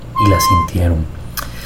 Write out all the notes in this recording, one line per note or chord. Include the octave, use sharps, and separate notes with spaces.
C6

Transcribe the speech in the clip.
y la sintieron.